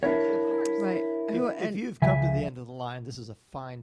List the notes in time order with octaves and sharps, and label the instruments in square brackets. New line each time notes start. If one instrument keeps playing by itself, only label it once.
[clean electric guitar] D4 E4 A#4 C#5
C#2 C#3 F3 E5 G#5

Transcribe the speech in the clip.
of course, right. If, Who, if you've come to the end of the line, this is a fine